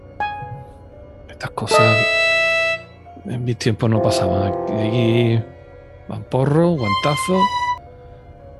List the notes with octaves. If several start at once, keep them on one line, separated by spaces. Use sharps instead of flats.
G#5
A4 D#5 E5
C3 E3 F3
C6
B5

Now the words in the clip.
Estas cosas en mis tiempos no pasaban. Aquí van porro, guantazo